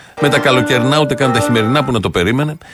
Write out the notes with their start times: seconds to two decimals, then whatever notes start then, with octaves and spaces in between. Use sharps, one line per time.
0.17 D3 G3 A#3 G4
0.35 F4
0.51 D4
0.69 D3 G3 A#3
1.20 C3 F3 A#3 C4
1.37 D4
1.55 C4
1.72 C3 F3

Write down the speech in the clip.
με τα καλοκαιρινά, ούτε καν τα χειμερινά που να το περίμενε